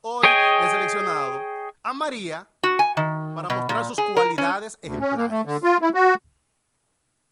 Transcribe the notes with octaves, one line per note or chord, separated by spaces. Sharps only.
G#4 C#5 D#5 G5 G#5
F#4
G#5
D#3
B2
A#2
G#4
A#4
C#4
D2
C#4
A#3
A3
D3
F4
E4
F#4